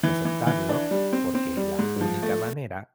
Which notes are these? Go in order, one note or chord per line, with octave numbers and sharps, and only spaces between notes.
E3
E3
E3
D4
G3
C4
C4
G3
G#2
F3
A3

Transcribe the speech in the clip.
que aceptarlo porque es la única manera,